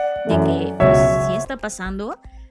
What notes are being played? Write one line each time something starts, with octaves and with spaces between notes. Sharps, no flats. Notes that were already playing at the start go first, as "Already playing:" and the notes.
Already playing: D5 F#5
F#2 E3 A3
C#2 B2 F#3 C#5 E5